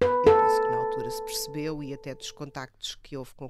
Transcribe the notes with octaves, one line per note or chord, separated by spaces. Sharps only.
B4
A4